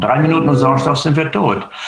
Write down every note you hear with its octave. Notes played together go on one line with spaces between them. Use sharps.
B2 F#3 A3 C#4 B4
B4
C#3 G#3 C#4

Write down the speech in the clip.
Drei Minuten ohne Sauerstoff sind wir tot.